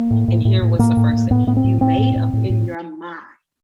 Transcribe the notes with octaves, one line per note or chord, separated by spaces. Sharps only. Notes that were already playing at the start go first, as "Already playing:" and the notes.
Already playing: A#3
A2
A2
A2
A2
A2 A#3
A2
A2
A2 B3
A2 B3
C4
A2
A2 C4
A2
A2
A2
A2